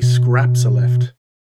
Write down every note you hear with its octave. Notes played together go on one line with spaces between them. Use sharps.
B2